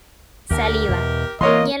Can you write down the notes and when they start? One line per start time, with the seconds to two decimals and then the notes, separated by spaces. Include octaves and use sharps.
0.51 D2 G4 A#4
0.89 E2 B2
1.41 C3 E3 F#3 A#3 F4 C#5 D#5 C6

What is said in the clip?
saliva. Y en